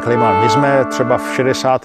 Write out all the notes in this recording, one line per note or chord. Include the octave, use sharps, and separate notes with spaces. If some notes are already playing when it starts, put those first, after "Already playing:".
Already playing: A3 D4
A4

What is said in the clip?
klimat. My jsme třeba v 60.